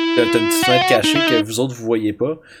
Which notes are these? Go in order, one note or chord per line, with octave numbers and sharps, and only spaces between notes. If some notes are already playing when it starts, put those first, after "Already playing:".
Already playing: E4
F#4
F4
F#4
D#4
E4
D#4